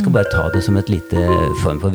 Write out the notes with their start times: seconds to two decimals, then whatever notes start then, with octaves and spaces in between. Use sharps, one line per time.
0.16 B4
0.25 C#5
0.34 B4
0.54 E4
1.16 E4
1.28 F#4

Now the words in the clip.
skal mm. bare ta det som et lite form for